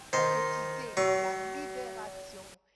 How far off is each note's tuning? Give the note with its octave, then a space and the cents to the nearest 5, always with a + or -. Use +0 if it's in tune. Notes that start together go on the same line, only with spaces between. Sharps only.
D#3 +0 C5 +0
F#3 +40 C#6 +0